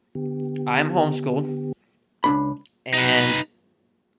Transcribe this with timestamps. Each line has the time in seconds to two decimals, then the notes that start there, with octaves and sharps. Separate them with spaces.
0.15 D3 B3 G4
2.24 C#2 D4 B5
2.94 D#4 B4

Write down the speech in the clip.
I'm homeschooled. And